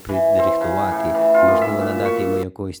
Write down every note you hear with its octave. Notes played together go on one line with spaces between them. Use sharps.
E3
C4
C#3
A2
E3
F4
F#2
E5
A#2
C#6